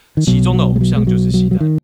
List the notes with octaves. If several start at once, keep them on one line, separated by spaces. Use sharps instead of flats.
D#3
B1 B2 F#3
F#3
G#3
F#3
G#3
F#3
F#3
F#3
D#3